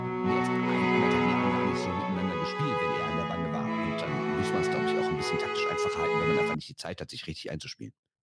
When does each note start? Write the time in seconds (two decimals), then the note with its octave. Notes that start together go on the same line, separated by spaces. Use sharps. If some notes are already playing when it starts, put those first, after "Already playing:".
Already playing: B2 F#3
0.25 F#4 A4
0.63 G#4 B4
1.39 G#4 B4
1.77 A4 C#5
2.16 G#4 B4
2.91 A2 E3
3.68 E4 G#4
4.06 F#4 A4
5.19 G#4 B4
5.95 A2 E3 G#4 B4